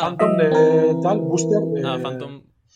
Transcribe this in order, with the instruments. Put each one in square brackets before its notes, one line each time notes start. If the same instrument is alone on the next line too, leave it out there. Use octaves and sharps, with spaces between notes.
[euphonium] E3 [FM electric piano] F#3 D#5 E5
[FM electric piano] C4 A#4